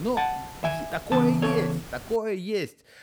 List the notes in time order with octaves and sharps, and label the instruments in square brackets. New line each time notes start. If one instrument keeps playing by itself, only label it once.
[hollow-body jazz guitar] F#5 A5
E5 G#5
C#3 E3 B3 A5
A4 C#5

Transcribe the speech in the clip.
Ну, такое есть, такое есть.